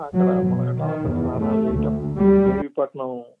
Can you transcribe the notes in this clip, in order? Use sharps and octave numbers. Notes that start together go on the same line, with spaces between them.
F#3
B2
D#3
E2
A3
D2
G3